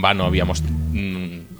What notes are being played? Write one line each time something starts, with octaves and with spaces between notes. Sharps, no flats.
D#2 D#3
D#3
F3
D#2 D#3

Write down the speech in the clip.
vano habíamos mm,